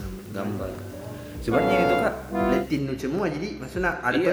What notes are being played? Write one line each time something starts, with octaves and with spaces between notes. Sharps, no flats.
A#1 A2 B3 C#4 A4 F5
G3 B3 E4 F4